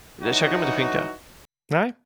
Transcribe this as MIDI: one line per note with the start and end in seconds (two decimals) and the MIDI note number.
0.22 1.12 52
0.22 1.12 54
0.22 1.12 63
0.22 1.12 66